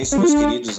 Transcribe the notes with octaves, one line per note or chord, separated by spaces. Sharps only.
C#4
G3
F4
D4